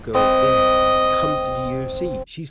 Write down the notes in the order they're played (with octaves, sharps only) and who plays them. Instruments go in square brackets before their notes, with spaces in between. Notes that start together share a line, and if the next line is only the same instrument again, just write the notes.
[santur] C4 [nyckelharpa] D#5